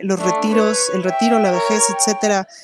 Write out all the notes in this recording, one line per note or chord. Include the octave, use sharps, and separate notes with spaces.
A3 D4
B4 C#5
E5 G5
A#4 C#5
G5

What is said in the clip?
los retiros, el retiro, la vejez, etcétera,